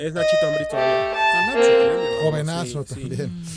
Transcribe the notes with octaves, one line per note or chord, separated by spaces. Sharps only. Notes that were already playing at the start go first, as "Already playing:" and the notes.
D#5
A3 G4
A5
A#3 C4
A#5